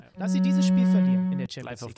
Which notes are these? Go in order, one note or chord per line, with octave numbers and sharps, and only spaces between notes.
F#3